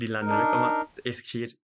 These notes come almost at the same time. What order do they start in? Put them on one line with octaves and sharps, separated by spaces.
A#4 D#4 D4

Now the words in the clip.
dillendirmek ama Eskişehir